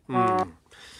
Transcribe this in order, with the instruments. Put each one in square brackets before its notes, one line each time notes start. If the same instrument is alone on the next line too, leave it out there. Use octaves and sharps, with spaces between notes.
[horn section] F#3